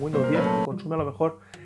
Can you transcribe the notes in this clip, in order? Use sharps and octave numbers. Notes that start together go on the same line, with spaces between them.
A#2 C5
A#4
F#3 A3 C#4 B4
A4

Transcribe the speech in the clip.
Windows 10 que consume a lo mejor